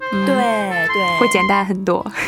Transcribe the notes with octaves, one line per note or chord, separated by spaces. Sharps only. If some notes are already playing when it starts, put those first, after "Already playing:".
C5
A4
C6